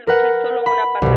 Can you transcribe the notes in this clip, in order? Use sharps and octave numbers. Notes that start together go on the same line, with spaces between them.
A#4 B4 F#5
B5
C2 B2